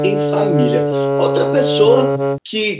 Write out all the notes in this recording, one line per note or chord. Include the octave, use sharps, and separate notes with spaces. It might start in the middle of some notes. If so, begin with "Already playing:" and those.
Already playing: D3
C#3
D3
C#3
C#3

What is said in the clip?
em família. Outra pessoa que